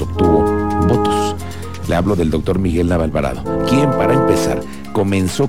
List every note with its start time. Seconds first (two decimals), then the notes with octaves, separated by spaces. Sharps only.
0.17 G#3 D#4 G#4
3.45 E3 C4 E4 A4